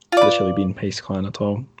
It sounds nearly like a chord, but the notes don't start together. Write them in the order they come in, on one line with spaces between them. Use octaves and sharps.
F4 D5 B4